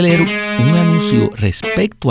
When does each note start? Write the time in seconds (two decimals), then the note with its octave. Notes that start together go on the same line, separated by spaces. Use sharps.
0.09 G3
0.26 G#3
1.64 A3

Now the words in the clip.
leer un anuncio respecto